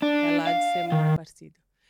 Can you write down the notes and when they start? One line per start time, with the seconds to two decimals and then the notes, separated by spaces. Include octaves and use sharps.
0.02 D4
0.47 F5
0.92 D#3